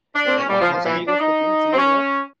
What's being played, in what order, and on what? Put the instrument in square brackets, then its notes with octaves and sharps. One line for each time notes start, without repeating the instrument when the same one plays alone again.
[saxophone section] D4
C4
C#4
G3
F3
F3
E3
D4
D#4
C4
C#4